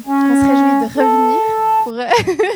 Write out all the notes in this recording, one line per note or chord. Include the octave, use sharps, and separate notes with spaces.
C#4
A4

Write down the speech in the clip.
qu'on se réjouit de revenir pour,